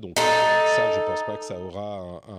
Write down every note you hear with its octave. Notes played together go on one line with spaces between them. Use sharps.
D#4 A4